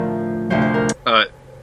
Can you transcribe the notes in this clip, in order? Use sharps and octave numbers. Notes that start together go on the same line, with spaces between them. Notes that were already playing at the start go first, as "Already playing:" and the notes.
Already playing: A2 D3 F3 A#4
D2 C3 F3 C5
C5
A#4